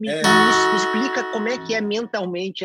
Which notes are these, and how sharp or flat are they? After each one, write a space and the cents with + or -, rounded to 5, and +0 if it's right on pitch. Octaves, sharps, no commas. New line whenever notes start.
D#4 +40 F#4 +0 A4 +0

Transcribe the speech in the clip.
é. me, me, me, explica como é que é mentalmente